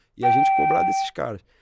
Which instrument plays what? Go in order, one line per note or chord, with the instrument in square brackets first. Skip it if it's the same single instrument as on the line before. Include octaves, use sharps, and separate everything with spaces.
[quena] G5